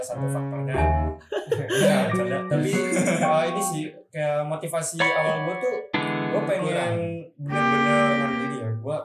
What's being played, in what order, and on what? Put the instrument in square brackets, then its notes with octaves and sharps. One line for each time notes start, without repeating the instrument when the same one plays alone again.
[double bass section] C#3
[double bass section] D#2 [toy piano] G4 E5 G#5
[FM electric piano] G3 G6
F#3 D6 A#6
D3 B3 D#4
[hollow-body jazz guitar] F#3 B3 C#5 [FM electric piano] C7
[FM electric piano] F5 G5 C#6
[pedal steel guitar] C#5 D5 F#5 B5 C#6
D3 E3 G#3 B3 D4
[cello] A#3 G4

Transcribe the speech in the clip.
satu faktornya. Iya bercanda. Tapi eh, ini sih kayak motivasi awal gue tuh gue pengen bener-bener mandiri ya. Gue